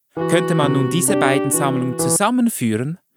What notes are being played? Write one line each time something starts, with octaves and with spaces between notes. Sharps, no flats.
E3 F#4
C3
D4 G4
E3 F#4
E3